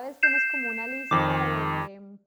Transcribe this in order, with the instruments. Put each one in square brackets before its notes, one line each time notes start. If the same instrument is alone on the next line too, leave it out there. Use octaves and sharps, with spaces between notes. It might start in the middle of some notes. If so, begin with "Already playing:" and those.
[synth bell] G6 C7 E7
[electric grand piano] F2 D#3 [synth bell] D6